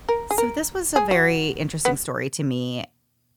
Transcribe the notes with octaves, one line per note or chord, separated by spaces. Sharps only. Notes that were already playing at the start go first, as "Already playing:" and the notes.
A#4
G#4
A#4
G#4
F#4
B3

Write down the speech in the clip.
So this was a very interesting story to me.